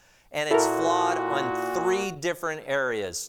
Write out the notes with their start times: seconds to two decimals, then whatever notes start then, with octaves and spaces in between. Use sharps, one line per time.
0.51 A#2 E4 F#4 A4 A#4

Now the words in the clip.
And it's flawed on three different areas.